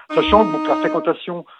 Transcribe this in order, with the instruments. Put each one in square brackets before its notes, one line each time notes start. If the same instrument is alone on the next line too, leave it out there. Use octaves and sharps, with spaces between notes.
[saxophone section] D#4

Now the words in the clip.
Sachant que la fréquentation,